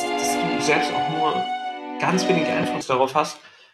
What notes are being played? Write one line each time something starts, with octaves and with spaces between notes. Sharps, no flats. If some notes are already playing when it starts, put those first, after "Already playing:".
Already playing: B3 D4 F4 G#4 F5
F#5
F#5
B3 D4 F#4
D#5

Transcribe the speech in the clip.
dass du selbst auch nur ganz wenig Einfluss darauf hast.